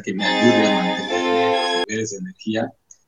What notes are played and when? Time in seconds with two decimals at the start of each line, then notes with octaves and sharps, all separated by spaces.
0.20 C4 D#4 G#4 A6
0.64 A6
1.08 C4 F4 A4
1.52 G#6